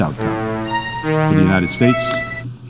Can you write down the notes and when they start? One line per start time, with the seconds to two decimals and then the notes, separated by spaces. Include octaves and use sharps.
0.18 A2
0.65 A#5
1.03 D#3
1.46 C#7
1.80 E5
2.10 B6